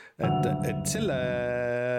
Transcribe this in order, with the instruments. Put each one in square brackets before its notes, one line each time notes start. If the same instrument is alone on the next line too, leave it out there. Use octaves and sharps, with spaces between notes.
[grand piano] F#1 D2 G2 F#5 E6 F7